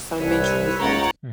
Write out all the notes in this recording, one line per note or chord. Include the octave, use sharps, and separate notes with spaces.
C2 E4 B4 C#5
C#2 C#5 F#5 G5 A#5 A6